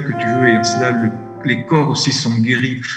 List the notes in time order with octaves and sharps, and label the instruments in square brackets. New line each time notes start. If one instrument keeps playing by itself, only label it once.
[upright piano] A2 [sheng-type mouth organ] F4
[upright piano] C4
G4
F3
G3